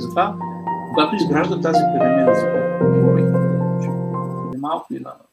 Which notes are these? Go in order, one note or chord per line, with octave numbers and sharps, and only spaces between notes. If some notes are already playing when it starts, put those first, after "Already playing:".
Already playing: G2 F3 A#3 C6
A#5
A#5
A5
F2 D3 F3
F5
D#5
C5
C5
F2 C3 G3 A#4
C5
C5
A5
A#5
C6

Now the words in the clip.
Затова, когато изгражда тази пирамида, за която говорих че преди малко и на